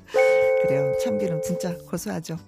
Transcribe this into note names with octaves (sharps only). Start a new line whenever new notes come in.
A4 C5 G5 C#7